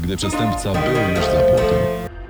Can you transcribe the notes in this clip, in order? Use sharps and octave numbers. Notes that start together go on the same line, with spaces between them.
D#4
D4 F4
D#3 G3
D#3 G3
F3 A3
F3 A3